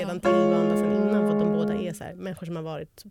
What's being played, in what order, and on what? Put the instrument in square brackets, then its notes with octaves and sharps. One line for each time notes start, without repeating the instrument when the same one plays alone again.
[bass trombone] G#3 [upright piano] F4 C#5